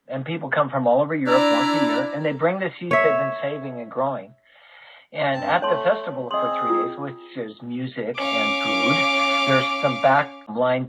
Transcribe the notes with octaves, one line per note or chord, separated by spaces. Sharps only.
D4 E4 D5 A#5
C#5 E5
G2 C4 A5
A3 C#5 A5 C6
C4 G#4 D#5 C6
F4
C#4 F5 D6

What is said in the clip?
and people come from all over Europe once a year, and they bring the seeds they've been saving and growing. And at the festival for three days, which is music and food, there's some backline